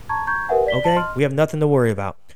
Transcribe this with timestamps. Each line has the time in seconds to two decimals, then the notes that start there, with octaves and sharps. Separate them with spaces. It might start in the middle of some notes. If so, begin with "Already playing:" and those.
0.09 A5 A#5 C#6 G#6
0.27 A#5 C#6 G6 G#6
0.48 G4 A#4 B4 E5 F#5 G#5
0.66 D5 B6 G7
0.85 A5 A6 F#7
0.96 D#5 C6 F6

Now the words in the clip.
Okay, we have nothing to worry about.